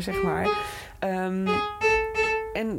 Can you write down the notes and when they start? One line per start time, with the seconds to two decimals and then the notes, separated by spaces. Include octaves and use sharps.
0.10 G4
0.44 G#4
1.46 G#4
1.81 A4
2.15 A4